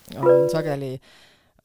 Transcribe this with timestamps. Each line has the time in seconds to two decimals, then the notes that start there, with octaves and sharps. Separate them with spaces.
0.23 F4
0.26 B4
0.29 D5